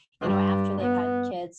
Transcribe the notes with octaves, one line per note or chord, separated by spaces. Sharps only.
G2 G3
B3